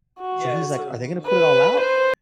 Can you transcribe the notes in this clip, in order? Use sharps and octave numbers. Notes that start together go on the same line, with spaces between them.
F#4
B4
C5